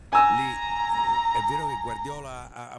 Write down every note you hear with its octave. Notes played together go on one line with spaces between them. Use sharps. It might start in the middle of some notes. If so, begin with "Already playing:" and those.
G#5 A#5 E6